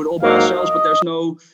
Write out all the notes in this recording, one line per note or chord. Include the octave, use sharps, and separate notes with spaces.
G#2 F#3 A#3 F5
D#5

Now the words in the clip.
it all by ourselves, but there's no